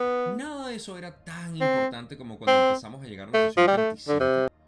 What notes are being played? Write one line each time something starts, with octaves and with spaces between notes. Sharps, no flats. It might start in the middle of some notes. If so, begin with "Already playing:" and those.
Already playing: B3
C4
C4
A3
F3
G3
A3
D3
C3